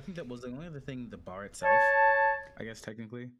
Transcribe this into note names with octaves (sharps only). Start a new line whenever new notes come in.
C#5 A5